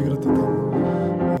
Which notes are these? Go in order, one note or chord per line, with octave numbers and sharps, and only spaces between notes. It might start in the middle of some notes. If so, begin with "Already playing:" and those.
Already playing: F2 C3 D#3 G#3 C4
F2 C3 D#3 G#3 C4
G2 F3 C4 G4
F3 C4 G4